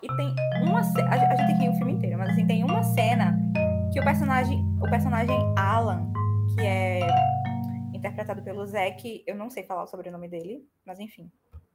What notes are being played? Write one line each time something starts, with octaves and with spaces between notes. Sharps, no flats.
C3
D#5
F3 G#3
F5
C3 F5
F#5
F3 G#3 F5
F5
A#2
F3 G#3
A#2 F5
F5
F3 G#3
F#2 D#5
D#3 G#3
F#2
D#3 G#3
G#2 D#5
F#3 A#3
G#2
F#3 A#3
C3 F5
F#5
F5
F#3 A#3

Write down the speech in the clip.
E tem uma a, gente riu o filme inteiro, mas assim, tem uma cena que o personagem, o personagem Alan, que é interpretado pelo Zack, eu não sei falar o sobrenome dele, mas enfim,